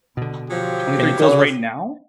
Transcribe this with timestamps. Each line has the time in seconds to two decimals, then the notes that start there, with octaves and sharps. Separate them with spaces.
0.17 B2 D3
0.50 F3 F#3 G4